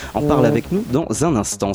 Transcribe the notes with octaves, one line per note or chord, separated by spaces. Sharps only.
D3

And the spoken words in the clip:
en parle avec nous dans un instant.